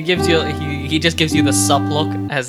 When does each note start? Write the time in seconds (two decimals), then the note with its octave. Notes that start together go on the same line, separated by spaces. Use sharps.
0.16 F2 D3 G#3 B3 D#4 G4
1.32 G#2 G3 D4 G4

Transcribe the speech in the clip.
gives you he, he just gives you the sup look as